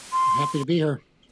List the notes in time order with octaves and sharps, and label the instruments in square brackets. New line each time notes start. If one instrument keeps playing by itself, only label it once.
[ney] C6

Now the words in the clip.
Happy to be here.